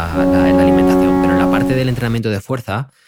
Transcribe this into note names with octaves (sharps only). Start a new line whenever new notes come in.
F#3 C#4